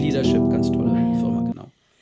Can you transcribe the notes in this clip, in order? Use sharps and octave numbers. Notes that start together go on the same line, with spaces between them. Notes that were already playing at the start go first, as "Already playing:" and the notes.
Already playing: E2 B2 G3 B3 E4
E2 B2 G3 B3 E4
A#2 F3 A#3